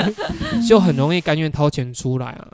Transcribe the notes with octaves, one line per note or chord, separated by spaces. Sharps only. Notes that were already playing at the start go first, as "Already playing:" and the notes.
E4
D#4
A#3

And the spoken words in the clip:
就很容易甘愿掏钱出来啊。